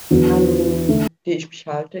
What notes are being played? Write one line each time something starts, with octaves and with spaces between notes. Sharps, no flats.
E2 D3 F#3 B3 F#4
D3 A3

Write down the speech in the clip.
an die ich mich halte.